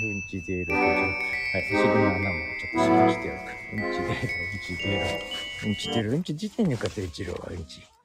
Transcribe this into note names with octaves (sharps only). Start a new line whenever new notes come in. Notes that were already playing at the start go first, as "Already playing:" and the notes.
Already playing: E7
F#3 B3 D4 G4 D7
C#7
D7
C#7
B6
C#7
D7
G#3 C4 D#4 G4 C#7
C7
A2 F#3 B3 E4
G#3 C4 F4 B6
C#7
G#2 E3 G3 F7
F#7
D3 G3 A#3 G7